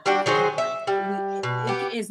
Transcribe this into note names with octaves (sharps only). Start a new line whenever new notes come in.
G3 D4 F#4 G5
D#3 F#3 G#4 C5
E5
G3
B2
B3 G4